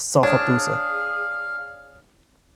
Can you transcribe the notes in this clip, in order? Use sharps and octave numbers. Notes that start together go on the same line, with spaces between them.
D4 G#4 C#5 F5 G#6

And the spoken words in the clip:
sofort raus.